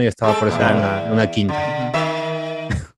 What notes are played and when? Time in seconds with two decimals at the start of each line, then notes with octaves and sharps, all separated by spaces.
0.24 G#3 A4
0.49 E2
1.49 D3
1.94 D#3 E5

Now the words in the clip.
Y estaba por eso en, una, en, una, quinta.